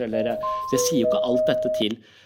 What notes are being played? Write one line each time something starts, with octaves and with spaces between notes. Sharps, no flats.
D#5
C6
B4
D#5
D#5
D#5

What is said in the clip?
Eller, så jeg sier jo ikke alt dette til